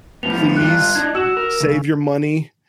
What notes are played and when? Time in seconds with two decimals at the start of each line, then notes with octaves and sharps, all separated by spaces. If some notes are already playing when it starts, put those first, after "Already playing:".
0.23 A2 F3 B3 F7
0.56 G2 F4 F#6
0.95 D4 D#4 G#6
1.15 F#4 E6 E7
1.37 A#4
1.60 C#3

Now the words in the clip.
please save your money